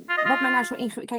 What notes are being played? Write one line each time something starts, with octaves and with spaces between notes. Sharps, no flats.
F4
D#5
F4